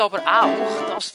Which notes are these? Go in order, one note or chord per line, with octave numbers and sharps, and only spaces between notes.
E4
G#3 A3 C#4 E4 F#4 G4
E4 F4 D5